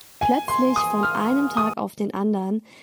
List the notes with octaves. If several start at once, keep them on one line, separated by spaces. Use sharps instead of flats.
G#5
C6
D#6
F6
D#6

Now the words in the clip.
plötzlich von einem Tag auf den anderen